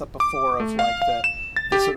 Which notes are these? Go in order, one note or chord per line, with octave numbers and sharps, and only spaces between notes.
D6
A3
F5
F5
E7
A6
G4